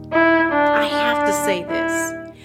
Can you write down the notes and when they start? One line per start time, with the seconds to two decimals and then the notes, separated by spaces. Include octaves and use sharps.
0.13 E4
0.52 D4
0.91 D4
1.69 E4